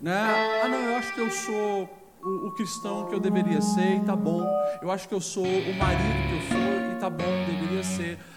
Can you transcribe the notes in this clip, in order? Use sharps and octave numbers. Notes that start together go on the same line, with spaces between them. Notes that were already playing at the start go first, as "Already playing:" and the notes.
A3 E5
G4
C#6
F3 D#4
F#3 G#3
D5 F#5 D#6
C#4 G4
C#2 G#2 F#3 E4 F4
A#3 F4 C#5
F#2 C#5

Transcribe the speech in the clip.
né? Ah, não, eu acho que eu sou o, o, cristão que eu deveria ser e tá bom. Eu acho que eu sou o marido que eu sou e tá bom, deveria ser.